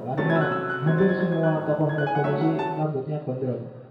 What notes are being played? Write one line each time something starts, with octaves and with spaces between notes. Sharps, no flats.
C3 F#3 A3 C#4 A6
G#6
E6
F#6
E6
F#6
F#3 C4 D#4 G#6
A6
G#6
G#6
G#6
F#6
A2 E3 A3 D#4
G#6
F#6
G#5
F#5
F#3 A3 C#4 E5
F#5
A5